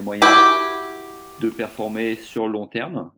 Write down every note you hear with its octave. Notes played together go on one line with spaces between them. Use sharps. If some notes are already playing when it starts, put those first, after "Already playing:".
E4 F#4 G4